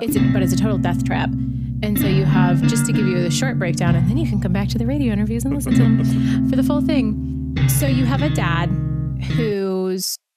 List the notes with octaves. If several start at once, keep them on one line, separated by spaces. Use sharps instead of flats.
D4
C2 A#2 A3 C4
C4
F#1 F#2 D3 A#3 D4
A3 C4
A#3 D4
A#3 D4
C2 A#2
D2 C3 A3 C4
C2 A#2 D3
D3
D#3
F#3
D#3
D#3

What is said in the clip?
It's but it's a total death trap. And so you have just to give you the short breakdown, and then you can come back to the radio interviews and listen to them for the full thing. So you have a dad who's